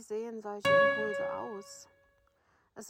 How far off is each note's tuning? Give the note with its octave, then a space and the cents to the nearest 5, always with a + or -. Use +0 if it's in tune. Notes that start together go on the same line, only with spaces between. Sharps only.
C#5 +15